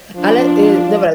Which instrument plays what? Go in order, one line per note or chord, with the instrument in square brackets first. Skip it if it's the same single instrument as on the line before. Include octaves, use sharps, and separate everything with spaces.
[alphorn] F3 [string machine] D4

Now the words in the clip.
ale y, dobra,